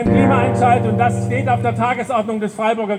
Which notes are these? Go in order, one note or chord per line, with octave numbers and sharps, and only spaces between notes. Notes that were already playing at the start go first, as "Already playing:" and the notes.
G2 A#2